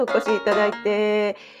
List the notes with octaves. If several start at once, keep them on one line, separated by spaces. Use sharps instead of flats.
B3 C#4 F5
C#4 A#4
G3 A3 F4 D#5
A#3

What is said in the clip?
お越しいただいて。